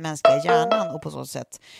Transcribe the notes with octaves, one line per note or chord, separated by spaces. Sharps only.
E5
A#3
E5